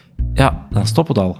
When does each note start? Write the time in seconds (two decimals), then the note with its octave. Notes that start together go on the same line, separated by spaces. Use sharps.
0.19 A#1
0.37 D#2
0.52 G#3
0.71 A2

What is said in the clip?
ja, dan stopt het al.